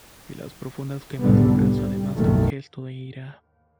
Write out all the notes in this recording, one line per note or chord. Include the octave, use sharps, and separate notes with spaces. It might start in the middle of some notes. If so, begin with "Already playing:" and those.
C2 F2 A2 D3 G3 B3
G3
F#1 B1 A#2 D#3 F#3 A3